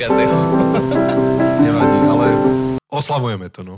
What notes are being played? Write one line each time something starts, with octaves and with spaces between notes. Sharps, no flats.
G3 C4 A4
E3
G3 C4 A4
C3
G3 E4
C3
G3 E4
D3
G3 C4 A4
D3
G3 C4 A4
C3